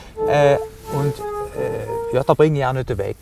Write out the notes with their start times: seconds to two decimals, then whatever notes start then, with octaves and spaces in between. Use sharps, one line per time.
0.17 A#1 G#2 D#3 A4
0.85 B1 A2 F#3 A#3 A4
1.20 G#4
1.53 G#1 F#2 D3 G3 C4 A4
1.87 A#4